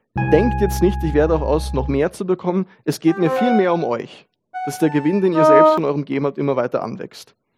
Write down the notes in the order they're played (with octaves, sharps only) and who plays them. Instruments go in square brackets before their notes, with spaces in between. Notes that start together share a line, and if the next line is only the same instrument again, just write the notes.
[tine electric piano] C2 G#5
[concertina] G4
C4
F#5
F#5
A5
D#4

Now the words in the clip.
Denkt jetzt nicht, ich werde auch aus, noch mehr zu bekommen. Es geht mir viel mehr um euch, dass der Gewinn, den ihr selbst von eurem Geben habt, immer weiter anwächst.